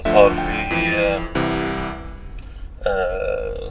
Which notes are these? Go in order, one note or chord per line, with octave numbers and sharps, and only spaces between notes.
D2 D3 F3 E5
G5
F2 E3
C2 C3 E3